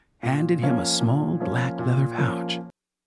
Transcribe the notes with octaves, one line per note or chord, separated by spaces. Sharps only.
A#2
F3 A#3 C#4
A#2
F3 A#3 C#4
A#2
F3 A#3 C#4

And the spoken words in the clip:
handed him a small black leather pouch.